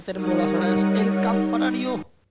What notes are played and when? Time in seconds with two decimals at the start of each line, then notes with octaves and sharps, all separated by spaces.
0.11 G3 D#4 A#4 C#5 D#5 F#5
1.48 G3 D#4